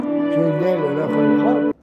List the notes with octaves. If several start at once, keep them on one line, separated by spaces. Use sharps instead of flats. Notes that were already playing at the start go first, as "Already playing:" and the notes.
Already playing: E3 D4
D5
F#3 D4 B4
D3 A3 D4 B4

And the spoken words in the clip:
כשהוא יגדל הוא לא יכול למחות?